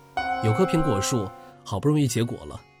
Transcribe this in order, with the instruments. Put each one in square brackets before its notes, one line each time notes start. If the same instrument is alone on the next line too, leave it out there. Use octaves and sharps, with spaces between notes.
[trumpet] C4 [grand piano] F#5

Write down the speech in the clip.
有棵苹果树好不容易结果了，